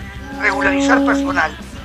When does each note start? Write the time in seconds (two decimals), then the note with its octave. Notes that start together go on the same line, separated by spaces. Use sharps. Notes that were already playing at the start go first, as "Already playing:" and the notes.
0.22 C#4